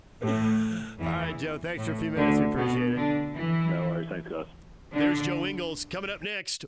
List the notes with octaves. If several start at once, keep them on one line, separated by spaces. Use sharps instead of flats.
A2 A3
E2 E3
A2
D2 D3
B2 B3
D3 D4
E3 E4
D3 D4